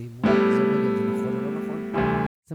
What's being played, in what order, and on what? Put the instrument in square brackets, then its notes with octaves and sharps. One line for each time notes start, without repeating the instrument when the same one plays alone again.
[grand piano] A2 G3 B3 E4 G4
D2 C3 E3 G3